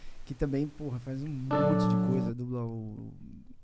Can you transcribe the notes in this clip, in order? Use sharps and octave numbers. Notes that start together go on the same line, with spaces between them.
A#2 F#3 D4 A4 D5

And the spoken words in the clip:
que também, porra, faz um monte de coisa, dubla o